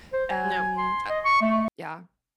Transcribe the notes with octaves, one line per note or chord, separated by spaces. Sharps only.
C5
G#5
C6
D#5
C#6
A3